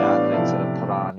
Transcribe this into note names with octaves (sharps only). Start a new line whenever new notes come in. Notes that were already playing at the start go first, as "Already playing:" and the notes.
Already playing: A2 E3 G3 B3 D4 D5 F5
C3 F3 A3 E4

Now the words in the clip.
athletes that have put on